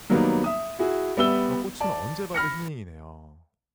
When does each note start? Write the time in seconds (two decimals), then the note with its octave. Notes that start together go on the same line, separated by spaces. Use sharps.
0.10 D#3 F#3 G3 A#3 B3 D#4
0.44 E5 D#6
0.79 E4 F#4 G#4
1.17 G3 B3 E5 E6 G7
1.80 D5 A5
2.34 B5 F6 A#6 C#7